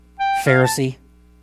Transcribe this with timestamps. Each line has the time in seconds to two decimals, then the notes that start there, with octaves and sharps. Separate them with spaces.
0.20 G5
0.46 F5
0.63 A5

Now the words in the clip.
Pharisee.